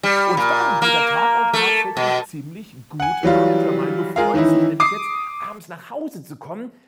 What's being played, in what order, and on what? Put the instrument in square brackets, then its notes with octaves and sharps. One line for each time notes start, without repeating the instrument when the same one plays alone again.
[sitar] G3
A#2
A#3
A3
B2
[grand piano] F#5 G#5
E3 F#3 G3 F4
G#3 F4 G#4 A#4 F5
D#3 E3 C#4 D#4 E4
D6 D#6 C7 D7